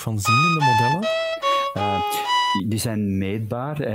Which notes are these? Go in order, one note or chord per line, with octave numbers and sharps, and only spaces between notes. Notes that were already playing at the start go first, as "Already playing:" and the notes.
D#6
A5
E5
C#5
G#4
B5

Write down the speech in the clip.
van zien in de modellen? Uh, die zijn meetbaar.